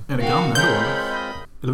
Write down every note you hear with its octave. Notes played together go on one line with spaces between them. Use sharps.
D#3 F#4 F5 G5
G#3 C4 F4 G#4 A#4 C#5 B5 G6
D#5 B5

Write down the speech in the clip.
Är det grannen då eller? Eller